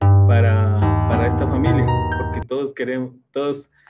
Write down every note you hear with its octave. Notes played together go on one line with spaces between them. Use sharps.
G2
D#2
B3
B2
A#5
G6